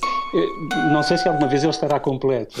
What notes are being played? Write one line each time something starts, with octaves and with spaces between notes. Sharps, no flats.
C#6
F#5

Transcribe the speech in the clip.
não sei se alguma vez ele estará completo.